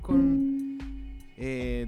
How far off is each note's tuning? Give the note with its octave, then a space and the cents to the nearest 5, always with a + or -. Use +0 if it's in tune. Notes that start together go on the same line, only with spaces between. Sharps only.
C#4 -25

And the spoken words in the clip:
con. Eh,